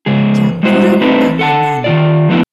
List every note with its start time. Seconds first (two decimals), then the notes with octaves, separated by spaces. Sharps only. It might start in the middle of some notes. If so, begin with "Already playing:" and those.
0.06 G#2 C#3 G#3 G#4
0.63 G3 G#3 E4 F#4 C5
1.01 A3 C4 D4 D#4 B4
1.39 A4 F#5 A5
1.84 D#3 F4 D5
2.29 F3 A3 B3 C#4 D4 E4